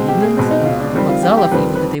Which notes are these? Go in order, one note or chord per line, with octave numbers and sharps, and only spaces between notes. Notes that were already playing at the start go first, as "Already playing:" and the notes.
Already playing: B2 G#3 C4
G4
G#4
B2 G#3 C4
D#4
F4
D4
F2 D#3 G3 C4
F4
G4
G4
F2 D#3 G3 C4 B4
B4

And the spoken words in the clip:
элемент э, вокзалов и вот этой